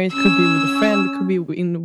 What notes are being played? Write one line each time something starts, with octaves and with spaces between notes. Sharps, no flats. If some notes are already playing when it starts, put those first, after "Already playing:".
C#4 E6